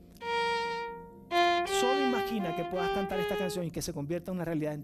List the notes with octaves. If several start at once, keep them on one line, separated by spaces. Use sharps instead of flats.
A#4
F4
G4
F4
G4
G#4